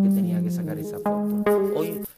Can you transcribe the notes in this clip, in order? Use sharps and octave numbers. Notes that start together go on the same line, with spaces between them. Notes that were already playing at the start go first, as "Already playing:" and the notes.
Already playing: G3
F3
D#3
G#3
G#3
G#3
G3
G#3